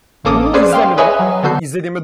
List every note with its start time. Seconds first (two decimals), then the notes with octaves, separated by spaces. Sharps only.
0.25 A1 A#3 C#4 A4 D6 D#6
0.54 C#4 G#4 B4 C5 D5
0.72 F5 G5 C6
0.97 G#4 B4 C#5 D#5 E5 G#5
1.19 F#3
1.43 D3 B3 F#4 A4 G6 C7